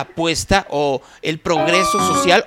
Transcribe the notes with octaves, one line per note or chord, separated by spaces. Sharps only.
E4 D#5 G5
D6
F#2
C#4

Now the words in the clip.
apuesta o el progreso social